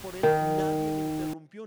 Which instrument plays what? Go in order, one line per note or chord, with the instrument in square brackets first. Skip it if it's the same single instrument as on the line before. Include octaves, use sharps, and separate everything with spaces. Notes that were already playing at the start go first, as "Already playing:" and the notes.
[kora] D#3